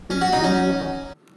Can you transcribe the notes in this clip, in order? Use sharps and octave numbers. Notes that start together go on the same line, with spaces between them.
C#4
F#4
D#4
C#4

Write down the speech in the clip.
et dures,